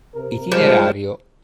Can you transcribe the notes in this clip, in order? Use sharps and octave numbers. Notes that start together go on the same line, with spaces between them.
C3 A#4
G#2 F3 G3 G#3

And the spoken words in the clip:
itinerario